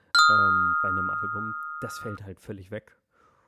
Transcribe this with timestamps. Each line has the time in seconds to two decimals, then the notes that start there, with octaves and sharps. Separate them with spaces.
0.15 D#6 F6